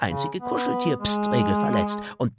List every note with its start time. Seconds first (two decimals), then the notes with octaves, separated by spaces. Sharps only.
0.09 C#3
0.39 B3
0.99 G#3